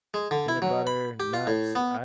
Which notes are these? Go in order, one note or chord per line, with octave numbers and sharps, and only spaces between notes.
G#3
D3
E4
F#3
B5
G4
F4
A2
B3